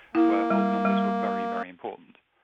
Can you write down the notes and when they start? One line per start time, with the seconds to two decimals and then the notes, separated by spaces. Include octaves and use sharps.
0.15 A#3 E4
0.50 G3
0.85 G3